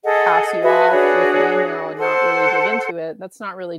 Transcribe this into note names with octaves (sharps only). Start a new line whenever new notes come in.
G#4 A4 D#5 F#5
F#4 G#4 B4 E5
D4 F#4 G#4 C#5
A4 C5 F#5 C6